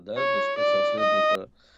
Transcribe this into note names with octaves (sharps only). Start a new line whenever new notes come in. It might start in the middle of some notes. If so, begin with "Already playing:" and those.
C#5
D5
D#5